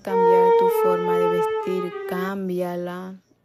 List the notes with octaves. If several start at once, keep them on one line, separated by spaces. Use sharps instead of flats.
A#4
A4
A4
G#4
G4